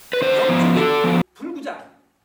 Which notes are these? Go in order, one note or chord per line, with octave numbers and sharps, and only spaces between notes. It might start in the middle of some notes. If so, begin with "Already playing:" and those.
B4
D3 C5
F3 B3
D3 A4
F3 B3